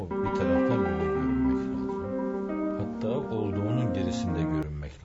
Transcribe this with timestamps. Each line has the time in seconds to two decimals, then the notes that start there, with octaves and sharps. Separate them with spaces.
0.11 G3
0.26 G3
0.40 C4
0.55 G4
0.70 G3
0.85 G4
1.00 G4
1.15 C3
1.29 C3
1.44 G3
1.59 C3
1.74 G3
1.89 G3
2.04 C4
2.19 G3
2.34 G3
2.49 D#4
2.63 G3
2.79 A#2
2.93 A#3
3.08 G3
3.23 A#3
3.37 G3
3.53 D#4
3.68 A#2
3.82 C4
3.97 A#2
4.12 A#2
4.27 D#3
4.42 D#3